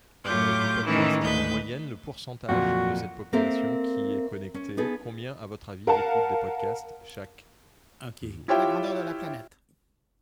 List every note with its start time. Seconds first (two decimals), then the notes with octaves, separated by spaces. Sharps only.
0.25 A2 F#3 F4 G4 D6 G6
0.84 A2 D#3 E3 G#3 C#4 E4
1.21 D2 G#3 B4 G6
2.49 F2 A#2 F#3 F#4
3.33 A#3 C4 A4 A#4 C5 E5
4.54 C#4
4.77 B3 D#4 G#4 A4
5.87 A#4 F5 F#5 A5
8.48 E4 F4 G4 C#5 E5 G5